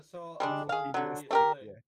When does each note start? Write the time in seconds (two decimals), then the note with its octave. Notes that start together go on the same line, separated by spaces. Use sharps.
0.40 G3 G#3 D4
0.69 G#4 F5
0.94 D3 F#3
1.31 A3 G4 A#4